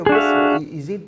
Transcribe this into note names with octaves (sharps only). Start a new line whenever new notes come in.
D4 F#4 G#4 E5 F5